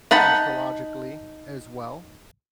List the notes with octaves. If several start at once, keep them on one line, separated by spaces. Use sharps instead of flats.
D#4 F#5 A5 B5